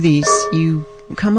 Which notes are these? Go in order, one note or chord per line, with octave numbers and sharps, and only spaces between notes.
G#4 D#5